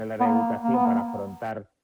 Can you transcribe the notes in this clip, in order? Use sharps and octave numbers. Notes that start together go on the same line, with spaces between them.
B3
A#3
A#3
B3
A#3